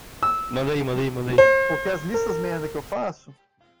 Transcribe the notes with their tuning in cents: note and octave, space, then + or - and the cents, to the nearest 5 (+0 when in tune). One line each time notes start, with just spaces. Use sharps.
E6 -15
C5 +40
A#4 -30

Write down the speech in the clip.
Manda aí, manda aí, manda aí. Porque as listas merda que eu faço,